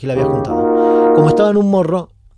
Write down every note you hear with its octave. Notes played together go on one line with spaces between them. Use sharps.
D#2 C#3 G4
A#3 D#4 F4 F#4 A#4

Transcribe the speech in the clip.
él había juntado. Como estaba en un morro